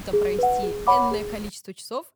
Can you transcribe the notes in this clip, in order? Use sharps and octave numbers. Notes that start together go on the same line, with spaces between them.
G#4
B4 F#5
G#4
C#5 F#5 B5 D6
G#4